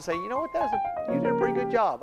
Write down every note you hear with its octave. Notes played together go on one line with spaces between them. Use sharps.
C#6
C6
G#5
G5
F5
D#5
C#3 F3 A#3 C#5
A#4
G4
G4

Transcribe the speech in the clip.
say, you know what, that was a, you did a pretty good job.